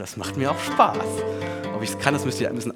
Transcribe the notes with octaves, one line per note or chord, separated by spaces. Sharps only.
G2
F3 E4
F3 C4 D4
G2 A3
G2 A3
F3
F3 G3
G2
G3
G2 A3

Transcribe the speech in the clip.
das macht mir auch Spaß. Ob ich es kann, das müssen